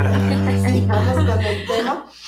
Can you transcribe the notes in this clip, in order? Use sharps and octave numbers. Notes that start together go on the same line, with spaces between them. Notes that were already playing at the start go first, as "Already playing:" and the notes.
Already playing: G2
F#2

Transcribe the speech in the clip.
sigamos con el tema.